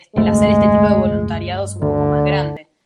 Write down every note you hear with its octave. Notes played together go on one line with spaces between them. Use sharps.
F1 D2 G2 G#3 A3
D2 D3